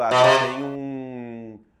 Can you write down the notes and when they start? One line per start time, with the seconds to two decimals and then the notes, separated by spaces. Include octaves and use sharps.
0.11 B2
0.24 C3